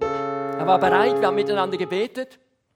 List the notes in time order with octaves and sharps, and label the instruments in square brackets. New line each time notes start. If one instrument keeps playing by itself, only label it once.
[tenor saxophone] C#3 [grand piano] A4
[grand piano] G#4